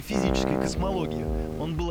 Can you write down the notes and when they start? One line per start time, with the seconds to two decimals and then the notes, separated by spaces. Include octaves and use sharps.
0.11 C2
0.72 D#2